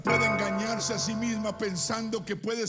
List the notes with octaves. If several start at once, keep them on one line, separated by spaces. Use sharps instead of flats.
F#1 D#6 C#7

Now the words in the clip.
puede engañarse a sí misma pensando que puede